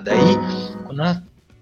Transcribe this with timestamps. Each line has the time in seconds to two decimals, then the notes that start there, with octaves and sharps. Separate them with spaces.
0.10 G#2 F#3 B3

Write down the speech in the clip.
Daí, quando ela,